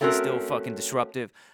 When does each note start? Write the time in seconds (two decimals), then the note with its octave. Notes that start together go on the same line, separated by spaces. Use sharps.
0.01 A3 C4 C#4 F#4 A#4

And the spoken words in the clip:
He's still fucking disruptive.